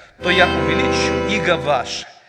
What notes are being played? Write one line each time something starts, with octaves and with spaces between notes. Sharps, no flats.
E2 C3 G3 C5
B4